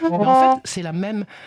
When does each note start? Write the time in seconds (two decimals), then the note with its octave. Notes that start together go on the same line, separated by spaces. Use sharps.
0.01 E4
0.09 F3
0.17 G#3
0.25 C4